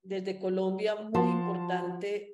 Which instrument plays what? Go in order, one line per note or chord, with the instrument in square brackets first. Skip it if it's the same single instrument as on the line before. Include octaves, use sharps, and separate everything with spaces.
[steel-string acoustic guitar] F3 [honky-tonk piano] F#4 A5 C6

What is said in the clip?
desde Colombia muy importante